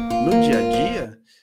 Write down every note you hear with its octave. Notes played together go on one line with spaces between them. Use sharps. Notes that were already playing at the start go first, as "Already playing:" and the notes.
Already playing: A#3
F4
A#3
F4
F3